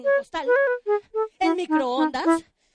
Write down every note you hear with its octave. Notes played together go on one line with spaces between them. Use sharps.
C#5
B4
C#5
B4
G#4
A4
E4
D#4
D#4
E4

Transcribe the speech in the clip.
un costal, el microondas,